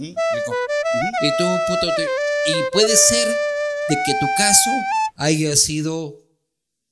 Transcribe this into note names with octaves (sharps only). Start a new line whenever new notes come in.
E5
D5
B4
D5
E5
F#5
F#5
E5
E5
D5
C5
D5
C5
C5
E5
D5
F#5
G5
A5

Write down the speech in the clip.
¿Me explicó? Y tú, puta, y puede ser de que tu caso haya sido